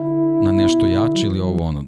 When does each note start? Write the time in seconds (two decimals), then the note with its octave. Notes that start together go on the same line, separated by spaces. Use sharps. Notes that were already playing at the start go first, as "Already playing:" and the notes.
Already playing: D3 E4
0.57 B2
0.78 B2
1.00 D3
1.14 F#3
1.21 E3
1.43 F#3